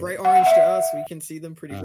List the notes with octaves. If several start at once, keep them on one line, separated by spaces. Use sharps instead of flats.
F#5
F#5
E5